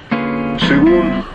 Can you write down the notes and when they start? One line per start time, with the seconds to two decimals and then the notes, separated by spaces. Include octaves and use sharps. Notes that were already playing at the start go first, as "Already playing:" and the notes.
0.11 D3 A#3 C#4 F4 G#4 B4
0.62 F3 G#3 A3 B3 D#4
0.86 G3 B3 C4 E4 F4 E5